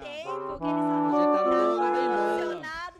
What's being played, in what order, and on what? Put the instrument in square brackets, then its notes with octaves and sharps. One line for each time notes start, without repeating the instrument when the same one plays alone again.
[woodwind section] C#3 C4 [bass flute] G4
[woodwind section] E3 [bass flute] D4
[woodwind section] F#4 C#5 D5
[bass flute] C4 [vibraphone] F4 E6
[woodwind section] D3 D4 G#5 [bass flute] B4